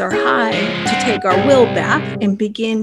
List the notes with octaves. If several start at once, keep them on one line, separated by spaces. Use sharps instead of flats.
E4 G#4 C#5
F3 G#3
G2 C4 F#5
C2 G#2 G3 G#4